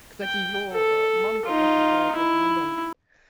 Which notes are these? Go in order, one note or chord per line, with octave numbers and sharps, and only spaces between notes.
G5
A4
D#4 F4
E4